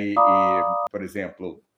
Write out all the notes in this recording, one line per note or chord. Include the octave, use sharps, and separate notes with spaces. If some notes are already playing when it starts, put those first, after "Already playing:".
D5 F5 A#5 B5 D6 D#6